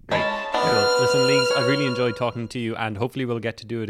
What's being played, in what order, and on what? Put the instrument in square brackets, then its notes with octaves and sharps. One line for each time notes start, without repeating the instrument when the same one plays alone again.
[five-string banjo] G#3 C#4 B5 [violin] A5
[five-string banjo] G#3 B3 D4 [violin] B4 F6
[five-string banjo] C#5